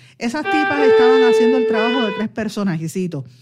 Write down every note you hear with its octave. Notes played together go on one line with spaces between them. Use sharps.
G4
A4
B4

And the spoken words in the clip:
Esas tipas estaban haciendo el trabajo de tres personas, y